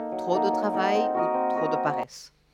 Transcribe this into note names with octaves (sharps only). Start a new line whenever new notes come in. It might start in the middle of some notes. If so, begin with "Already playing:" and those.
Already playing: A#3 D#4 A4
F#3
A#3 D#4 A4
F#3
A#3 D#4 A4
C4
F#4 A#4 D#5
C4
F#4 A#4 D#5
C4